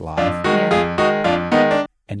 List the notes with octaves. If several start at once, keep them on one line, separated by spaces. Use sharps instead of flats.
F2 D4 F4
D#3 G#3 D#4 F#4
F2 F4 G#4
D#3 G#3 D#4 F#4
F2 D4 F4
D#3 G#3 B3 D#4
D4